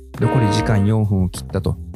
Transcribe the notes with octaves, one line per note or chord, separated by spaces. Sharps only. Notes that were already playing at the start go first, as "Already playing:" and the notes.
C#3 A#3 D#4